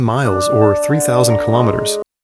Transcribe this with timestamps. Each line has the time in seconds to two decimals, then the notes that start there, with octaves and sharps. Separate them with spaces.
0.24 D4
0.61 A5
0.89 D3
1.30 A#5
1.54 G#3